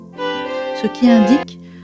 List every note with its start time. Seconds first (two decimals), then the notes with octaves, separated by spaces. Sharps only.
0.18 D4 G4 B4
0.47 C5
1.05 B3 F4 G#4 C5